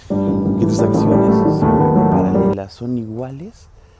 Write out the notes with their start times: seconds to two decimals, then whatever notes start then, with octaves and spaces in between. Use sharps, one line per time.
0.10 G2 G3
0.27 A1
0.45 A1
0.62 E3
0.78 A2 G3
0.94 A1 A3
1.11 A1 G3
1.28 F#3 A3
1.45 D#3 G3
1.62 D#2 A3
1.78 D#2 B3
1.96 F#3 A3
2.12 F#2
2.34 G3